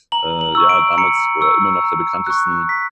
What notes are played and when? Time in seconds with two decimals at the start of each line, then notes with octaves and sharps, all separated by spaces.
0.12 A#5 F#7
0.41 F#7
0.55 C#6 E6
0.69 D7
0.97 A#5 C#7
1.41 C#6 E6
1.84 A#5
2.27 C#6 F#6
2.69 A#5 B6